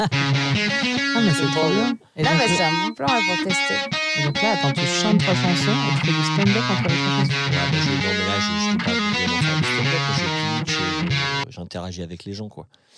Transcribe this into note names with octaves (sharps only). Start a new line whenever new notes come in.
C#3
C#3
G#3
C#4
B3
C#4
D#4
D#4
C#4
D#4
C#4
F3
C#3
B2
C#3
C#3
D#3
B2
C#3
C#3
C#3
D#3
C#3
G#3
A#3
G#3
B3
B3
D#3
B2
C#3
F3
D#3
D#3
C#3